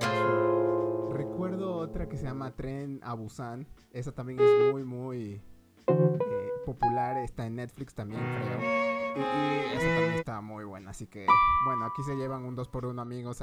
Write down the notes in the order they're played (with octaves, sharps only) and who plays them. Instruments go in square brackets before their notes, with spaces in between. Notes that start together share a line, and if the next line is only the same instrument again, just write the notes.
[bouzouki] A2 F4 G#4 C5
[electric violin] G#4
[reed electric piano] D3 E3 F#4 C5
B4
G#5
[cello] B2 D#3
A#3 C#5
C4 G#4
E3 B4
[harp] B5 D6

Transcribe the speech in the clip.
del Sur. Recuerdo otra que se llama Tren a Busan. Esa también es muy, muy eh, popular. Está en Netflix también, creo. Y, esa también está muy buena. Así que, bueno, aquí se llevan un 2 por 1 amigos.